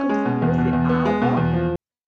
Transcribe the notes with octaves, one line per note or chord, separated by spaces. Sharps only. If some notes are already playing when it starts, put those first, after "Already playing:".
Already playing: C#4
G#3
B2
E2
B2
E2
B3
G#3
B2
E2
F3